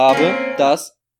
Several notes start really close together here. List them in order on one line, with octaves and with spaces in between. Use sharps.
C#4 A#3 C4